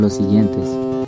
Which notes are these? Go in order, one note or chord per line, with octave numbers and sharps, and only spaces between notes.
C3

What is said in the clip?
los siguientes,